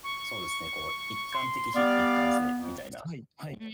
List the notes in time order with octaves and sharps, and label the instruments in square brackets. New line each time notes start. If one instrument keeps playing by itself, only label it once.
[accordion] C#6
[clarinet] C6
[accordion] G3 D5 F5 [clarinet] B3
[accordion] F2